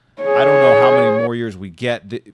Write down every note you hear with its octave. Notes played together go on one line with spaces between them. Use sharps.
G#4 C#5